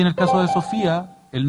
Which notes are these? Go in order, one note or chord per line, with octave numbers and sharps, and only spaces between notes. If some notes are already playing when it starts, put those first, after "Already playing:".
C5
G5
G#5
G5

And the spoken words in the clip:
en el caso de Sofía, el